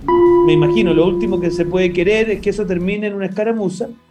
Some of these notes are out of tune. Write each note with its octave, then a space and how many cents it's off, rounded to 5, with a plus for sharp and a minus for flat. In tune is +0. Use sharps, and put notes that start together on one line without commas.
F4 +0 B5 +0